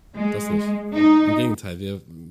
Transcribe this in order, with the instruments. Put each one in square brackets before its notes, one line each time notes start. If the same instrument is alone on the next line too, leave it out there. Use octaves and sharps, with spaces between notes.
[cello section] G#3
D#4